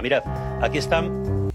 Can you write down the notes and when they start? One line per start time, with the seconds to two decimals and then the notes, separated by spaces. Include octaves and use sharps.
0.14 G#5
0.26 C2
0.49 D#5
0.97 G3
1.27 G2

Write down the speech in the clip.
Mirad, aquí están